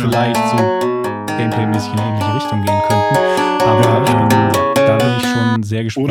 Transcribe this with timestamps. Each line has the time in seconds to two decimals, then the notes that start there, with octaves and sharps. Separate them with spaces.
0.12 A#2
0.35 A3
0.58 F#3
0.81 B2
1.04 G#2
1.28 D#3
1.52 G#2
1.74 B3
1.97 D#3
2.21 D4
2.45 G#4
2.67 D#4
2.90 G#4
3.14 F#3
3.37 D4
3.60 F#3
3.83 C3
4.07 E2
4.30 C3
4.54 C#3
4.76 C#3
5.00 B3
5.23 B3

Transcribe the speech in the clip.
vielleicht so Gameplay-mäßig in eine ähnliche Richtung gehen könnten. Aber ja, ähm, ja, da bin ich schon sehr gespannt.